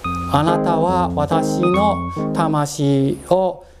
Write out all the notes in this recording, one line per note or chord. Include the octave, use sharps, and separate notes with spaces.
F2 D#6
D#3 G#3 C4
F2
D#3 G#3 C4
D#6
F2 C#6
D#3 G#3 C4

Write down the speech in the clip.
あなたは私の魂を